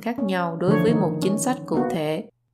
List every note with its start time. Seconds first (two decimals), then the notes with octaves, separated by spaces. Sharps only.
0.18 C#4
0.68 D3 E3 F3 A3 D4 C#5
0.88 D#3 D#4
1.22 C#4
1.74 A#3 B3 F#4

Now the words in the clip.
khác nhau đối với một chính sách cụ thể.